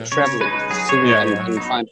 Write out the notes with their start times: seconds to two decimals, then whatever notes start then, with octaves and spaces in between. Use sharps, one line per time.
0.12 C#3 C#5
0.41 G#3 D#4 B4
0.70 F#3 G#4
0.89 C#5
0.99 B3 D#4
1.09 C#5
1.28 F#3
1.57 B3 D#4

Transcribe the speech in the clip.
yeah. traveling soon Yeah, and, yeah. and find